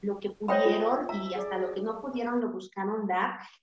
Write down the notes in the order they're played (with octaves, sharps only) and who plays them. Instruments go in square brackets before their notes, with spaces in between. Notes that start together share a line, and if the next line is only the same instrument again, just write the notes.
[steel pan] C5 D#5 F#5 [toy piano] C#5 G5 B5
[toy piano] F4
[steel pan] E5 [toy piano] A#5
[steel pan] G#4 D5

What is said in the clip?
lo que pudieron y hasta lo que no pudieron lo buscaron dar.